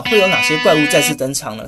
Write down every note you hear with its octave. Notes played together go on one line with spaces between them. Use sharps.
B3